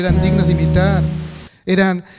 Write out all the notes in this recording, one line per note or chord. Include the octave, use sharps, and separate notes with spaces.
D#2 F#3